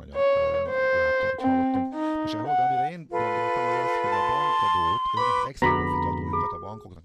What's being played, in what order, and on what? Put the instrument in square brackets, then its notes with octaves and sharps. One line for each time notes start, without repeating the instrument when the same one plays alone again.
[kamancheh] C#5
C5
C4
D#4
F#5
[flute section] F4 A4 B4
[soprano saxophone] A5 [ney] C6
[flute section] B4 C#6 D6 [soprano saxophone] B5
[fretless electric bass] F2 D3 B3 [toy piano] F#4 G#4 [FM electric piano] A#5 B5
[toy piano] G#4